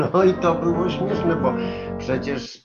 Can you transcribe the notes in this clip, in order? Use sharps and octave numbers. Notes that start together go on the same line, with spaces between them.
F#1 D#4
C4
F#1
A#3
F#1
A3
D3 C4
A3
F#1
A3
F#2
A#3
F#1 A#3
F#1
F#1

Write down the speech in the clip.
No i to było śmieszne, bo przecież